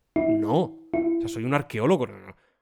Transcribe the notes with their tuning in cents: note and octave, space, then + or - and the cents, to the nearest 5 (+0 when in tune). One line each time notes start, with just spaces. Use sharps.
E4 -30
E4 +25